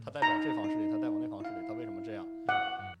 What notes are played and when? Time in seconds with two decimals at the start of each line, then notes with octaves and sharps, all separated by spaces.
0.22 D#4 A#5
0.64 D#4
1.40 E4 F5
2.49 F#5